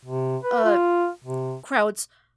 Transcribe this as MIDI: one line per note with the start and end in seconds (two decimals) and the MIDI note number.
0.05 0.37 48
0.44 0.61 71
0.64 1.09 65
1.24 1.56 48